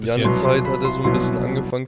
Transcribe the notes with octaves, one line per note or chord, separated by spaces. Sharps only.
C2 B2 F#3 B3 C6
C6
B5
C6
C2 B2 F#3 B3 C6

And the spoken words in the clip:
bis ja, eine jetzt. Zeit hat er so ein bisschen angefangen